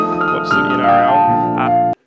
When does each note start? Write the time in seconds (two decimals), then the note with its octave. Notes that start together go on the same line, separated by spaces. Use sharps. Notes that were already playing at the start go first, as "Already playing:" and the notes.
Already playing: F3 A3 D#4 D#6
0.12 D#6
0.21 F6
0.28 D#6
0.50 A#2 G3 D4 F6
0.70 D#6
0.83 F5
0.88 G5
1.08 A5
1.27 A#2 F3 A3 D4
1.66 F5